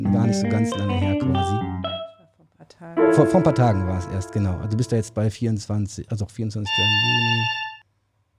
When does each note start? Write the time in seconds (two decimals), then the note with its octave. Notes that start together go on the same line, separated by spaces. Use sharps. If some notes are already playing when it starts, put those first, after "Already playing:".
0.05 G2
0.24 G3
0.44 A#3
0.72 C5
0.89 B3
1.02 D4
1.21 C3
1.35 G4
1.61 F#2
1.84 E5
2.97 E4 F4 A4 C#5
6.67 A5 F7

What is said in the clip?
Gar nicht so ganz lange her quasi. Vor ein paar Tagen, ja. Vor, vor ein paar Tagen war es erst, genau. Also du bist da jetzt bei 24, also 24. Juni.